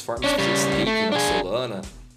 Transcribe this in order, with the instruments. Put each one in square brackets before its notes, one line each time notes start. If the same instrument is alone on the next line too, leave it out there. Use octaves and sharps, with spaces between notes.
[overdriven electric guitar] C#4 D4
C#3 G3
A3
D4 G#4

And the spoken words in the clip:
formas de fazer staking na Solana.